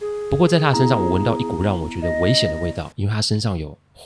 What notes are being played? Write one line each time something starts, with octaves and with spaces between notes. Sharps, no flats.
G#4
B3 E4 A#5
D#5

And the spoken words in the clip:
不过在她身上，我闻到一股让我觉得危险的味道，因为她身上有